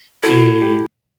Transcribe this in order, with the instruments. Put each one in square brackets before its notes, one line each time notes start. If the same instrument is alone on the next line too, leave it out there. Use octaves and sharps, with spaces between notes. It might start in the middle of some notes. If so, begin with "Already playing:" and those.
[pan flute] E4 [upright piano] F#4 A4
[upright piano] G4